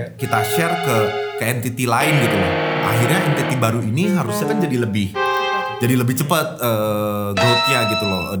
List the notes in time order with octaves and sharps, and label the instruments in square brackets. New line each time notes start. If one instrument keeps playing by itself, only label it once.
[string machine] G#4 F5 F#5
[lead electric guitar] D#3 F3
[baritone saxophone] F3
G#3
D3
[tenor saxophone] G4 [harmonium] G#4 [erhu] C5
[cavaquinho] E5 A#5 [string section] E6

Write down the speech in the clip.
ya. kita share ke ke entity lain gitu loh. Akhirnya entity baru ini harusnya kan jadi lebih Cepat. jadi lebih cepat eh, growth-nya gitu loh Eh,